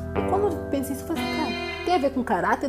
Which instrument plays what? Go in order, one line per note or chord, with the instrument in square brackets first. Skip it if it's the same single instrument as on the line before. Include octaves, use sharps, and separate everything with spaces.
[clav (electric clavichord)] G2
[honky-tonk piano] B3 [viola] F4 C6